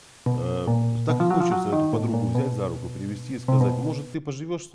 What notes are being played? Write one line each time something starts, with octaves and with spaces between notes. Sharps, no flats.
B2
A#2
B2
F3
F#3
F3
F#3
D#3
A2
A#2
B2
C3
B2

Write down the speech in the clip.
Э, так и хочется эту подругу взять за руку, привести и сказать, может ты поживешь с